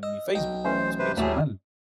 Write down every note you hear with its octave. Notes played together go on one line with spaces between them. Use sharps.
D#5 E6
B1 D#5 G5
E3 A3 C#4 C5
C3 B4 C5
D#2 A2 F#3 G3 A3 F#4 G#4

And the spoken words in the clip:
en mi Facebook, vamos, personal.